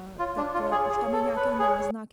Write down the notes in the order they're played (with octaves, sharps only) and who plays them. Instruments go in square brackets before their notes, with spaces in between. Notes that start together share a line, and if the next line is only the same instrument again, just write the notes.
[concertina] F4 [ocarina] C#5
[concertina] D4
F4
G#4
G#4
A4
B4
G#4